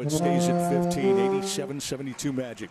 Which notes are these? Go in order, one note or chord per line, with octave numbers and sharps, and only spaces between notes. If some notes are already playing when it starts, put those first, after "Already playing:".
D3
D#3
F3
G3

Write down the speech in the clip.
It stays at 15. 87 72 Magic.